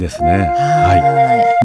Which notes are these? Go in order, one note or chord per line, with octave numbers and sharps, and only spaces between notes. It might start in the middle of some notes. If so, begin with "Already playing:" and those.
D#5
F4 F5
F4
F4
A#4
A#4